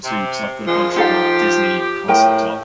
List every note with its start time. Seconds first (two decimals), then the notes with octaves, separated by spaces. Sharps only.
0.04 C3
0.67 A#2 C#3 F3 G#3
0.96 D#4 G4 A4 F5
2.08 A2 A#4 G5